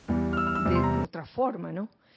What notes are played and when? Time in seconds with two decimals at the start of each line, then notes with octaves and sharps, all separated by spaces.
0.08 E2 E3 G3
0.33 F6
0.37 E6
0.47 F6
0.55 E6
0.65 E2 C3 G3
0.75 C6
0.84 A#5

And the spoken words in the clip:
de, otra forma, ¿no?